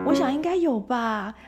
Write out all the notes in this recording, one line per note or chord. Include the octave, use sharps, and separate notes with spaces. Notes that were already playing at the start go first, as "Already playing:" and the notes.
Already playing: F#2
C#4